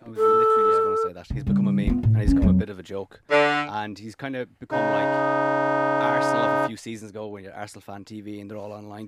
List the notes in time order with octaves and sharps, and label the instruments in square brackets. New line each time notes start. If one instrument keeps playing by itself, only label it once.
[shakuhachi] A4
[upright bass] C#3
C#3 G3
B3 F4
A2
E3 C#4
F2 F#3
[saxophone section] D3
[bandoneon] C#3 D#4